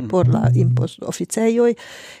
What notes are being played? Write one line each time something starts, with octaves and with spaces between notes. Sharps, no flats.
B2
A3
B2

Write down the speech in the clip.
mhm. por la impostoficejoj